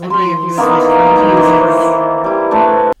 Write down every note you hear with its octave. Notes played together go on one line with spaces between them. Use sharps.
C6
D#3 E3 A#3 B3
D#3 A#3 D#4 E4
E3 C5
G3 E4
A3 D4 B4 C5